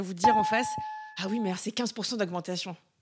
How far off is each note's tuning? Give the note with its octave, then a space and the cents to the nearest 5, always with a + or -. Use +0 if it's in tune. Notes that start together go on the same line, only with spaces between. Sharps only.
A5 -45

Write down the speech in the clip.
vous dire en face Ah oui, mais c'est 15% d'augmentation.